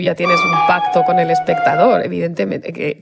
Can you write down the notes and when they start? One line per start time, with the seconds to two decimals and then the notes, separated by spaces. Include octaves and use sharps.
0.25 D6
0.56 G#5
0.86 F#5
1.48 F5